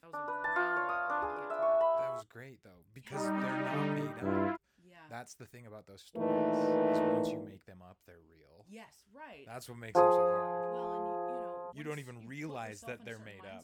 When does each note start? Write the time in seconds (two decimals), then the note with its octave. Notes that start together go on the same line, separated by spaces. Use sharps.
0.13 D4
0.28 B4
0.44 A5
0.56 F4
0.76 C#5
0.89 D#6
1.10 D4
1.22 G#4
1.36 D5
1.50 E5
1.62 C#6
1.81 B5
3.11 G3 D#4
3.72 D3
4.22 G2 E4 F4
6.16 A#2 D#3 E3 A3 D#4 B4
9.95 F3 G#4 D#6